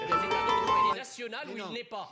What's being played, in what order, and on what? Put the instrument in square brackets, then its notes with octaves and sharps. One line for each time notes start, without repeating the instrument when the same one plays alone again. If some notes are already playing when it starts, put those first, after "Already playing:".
Already playing: [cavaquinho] A4
[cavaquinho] D5 [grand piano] E6
[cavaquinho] A4 [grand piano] A#5
[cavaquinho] A4 [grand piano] B5
[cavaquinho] A4 [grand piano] C6